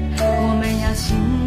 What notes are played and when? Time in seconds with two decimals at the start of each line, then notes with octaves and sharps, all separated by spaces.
0.20 E5
0.26 G#4
0.32 F5
0.38 G4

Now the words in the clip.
我们要心